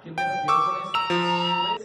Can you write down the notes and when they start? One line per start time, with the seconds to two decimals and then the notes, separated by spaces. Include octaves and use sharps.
0.18 G5
0.48 C#6 D6 E6
0.95 A#5 E6
1.10 F3